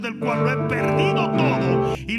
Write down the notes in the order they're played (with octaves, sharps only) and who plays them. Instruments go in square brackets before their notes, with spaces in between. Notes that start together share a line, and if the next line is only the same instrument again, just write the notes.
[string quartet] D3 [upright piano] A3
[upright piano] A3
E4
[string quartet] D3 [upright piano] G4
[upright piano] A3
A3
[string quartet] C3 [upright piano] E4
[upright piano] G4
A3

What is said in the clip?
del cual lo he perdido todo y